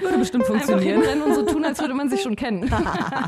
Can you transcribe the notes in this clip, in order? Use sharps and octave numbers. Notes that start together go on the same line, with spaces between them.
F#4
C5
C5
A4
G#4
G4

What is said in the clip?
Würde bestimmt Einfach funktionieren. hinrennen und so tun, als würde man sich schon kennen.